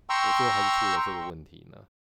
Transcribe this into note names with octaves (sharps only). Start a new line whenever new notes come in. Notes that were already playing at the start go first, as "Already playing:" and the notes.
G5 A#5 C6 C#6 E6